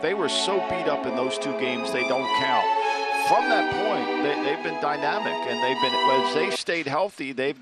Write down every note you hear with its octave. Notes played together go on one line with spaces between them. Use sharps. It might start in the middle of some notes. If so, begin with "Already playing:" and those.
Already playing: A3 C#4 F#4
A3 C4 E4 G#4 D6
D#6
D6
C#4 F#4 A4 B5
A5
G#5
G#5
B3 D#4 G4 G5
F#5
G5
G#5
B3 E4 G#4 G#5
A5
A#5
A#5
B3 E4 G4 B5